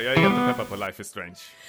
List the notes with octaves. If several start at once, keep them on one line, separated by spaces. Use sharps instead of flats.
E3
G3
B3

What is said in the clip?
Jag är jättepeppad på Life is Strange.